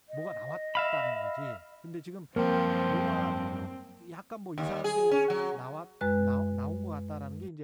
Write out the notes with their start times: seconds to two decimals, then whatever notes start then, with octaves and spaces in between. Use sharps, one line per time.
0.08 D#5
0.75 E5 F5 B5
2.36 F#2 F3 G3 A#3 C4 G5
4.58 D#2
4.84 G#4
5.11 C#4
5.30 F#3
6.01 F#2 G#3 B4 F#6